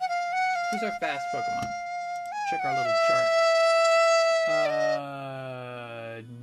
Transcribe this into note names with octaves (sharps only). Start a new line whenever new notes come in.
F#5
F5
F#5
F5
F#5
F5
F5
G#5
G5
F#5
F5
E5
D5
D#5